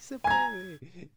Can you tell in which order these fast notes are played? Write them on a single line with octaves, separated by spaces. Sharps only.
G#5 G#6 A#5